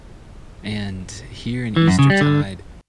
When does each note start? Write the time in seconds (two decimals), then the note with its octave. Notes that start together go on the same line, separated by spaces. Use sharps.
1.76 E3
1.88 F#2
1.99 C#3
2.10 G3
2.21 D3